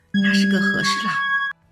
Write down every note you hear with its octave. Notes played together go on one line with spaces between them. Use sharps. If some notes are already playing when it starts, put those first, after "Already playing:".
G3 G#6
C#6